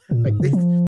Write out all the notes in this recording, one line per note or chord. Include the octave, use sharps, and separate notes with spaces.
A#2
G#2
C#3
F3